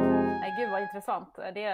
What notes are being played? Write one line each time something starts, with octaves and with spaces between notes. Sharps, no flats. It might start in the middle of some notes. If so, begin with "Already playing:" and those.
Already playing: F2 C3 G#3 C4 D#4
G#5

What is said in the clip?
Nej, gud vad intressant. Det,